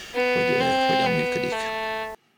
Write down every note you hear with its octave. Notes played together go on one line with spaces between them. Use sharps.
B3
C4
B3
A3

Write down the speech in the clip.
hogy hogyan működik.